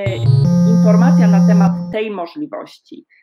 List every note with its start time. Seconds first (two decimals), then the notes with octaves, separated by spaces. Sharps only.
0.06 A#2
0.26 C#3
0.45 F3